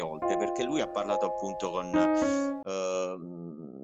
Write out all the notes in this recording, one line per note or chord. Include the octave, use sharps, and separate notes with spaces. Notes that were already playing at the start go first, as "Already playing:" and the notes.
Already playing: C5 D#5 G5
F4 C5 D#5 G5
C5 D#5 G#5
D#4 C5 D#5 G#5
C#4